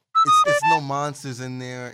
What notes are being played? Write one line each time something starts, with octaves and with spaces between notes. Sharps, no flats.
E6
D#6
D5
A5